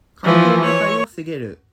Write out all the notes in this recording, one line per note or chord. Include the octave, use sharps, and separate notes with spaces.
E3 F3
C#5